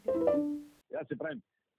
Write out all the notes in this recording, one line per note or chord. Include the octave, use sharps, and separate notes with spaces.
C5
E4
B4
D5
D4